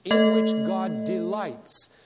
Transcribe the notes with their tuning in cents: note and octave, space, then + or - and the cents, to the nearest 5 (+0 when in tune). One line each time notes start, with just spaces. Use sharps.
A3 +0 A4 +5 D#5 +15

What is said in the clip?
in which God delights